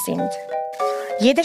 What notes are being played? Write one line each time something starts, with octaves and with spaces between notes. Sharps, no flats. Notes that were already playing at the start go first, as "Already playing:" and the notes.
Already playing: B5
B4 D5 G5
B4 D#5 G5
G#4 C#5 F#5 D6
C5 F5